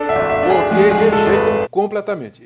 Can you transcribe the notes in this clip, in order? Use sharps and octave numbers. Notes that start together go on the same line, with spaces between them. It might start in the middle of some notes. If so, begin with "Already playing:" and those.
Already playing: D4 A4
E5
G#1
E5
D4
G#4
G#3 G#4
G#4
G#3
A4
G#1
B4